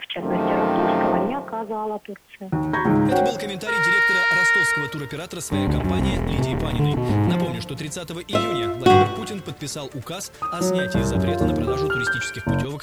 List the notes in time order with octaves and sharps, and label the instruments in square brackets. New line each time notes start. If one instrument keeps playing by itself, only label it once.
[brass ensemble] F#2 C3 D#3 F3 A3
[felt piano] D#2
A#5 B5 C#6 G6 G#6 A#6
C#2 G#2 D#3
C#4 F#4 C5 C#5 F#5 G5
[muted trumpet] A#4
[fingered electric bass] G2
D2
F#2
C2
E1
C3
D#1
D3
B2
G#2
F3
[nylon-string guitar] F4 E5
G2 F#4
[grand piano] D#6
F#3
G6
C2
F#2
F4
D#2
G4
F6
G6
D7
F#1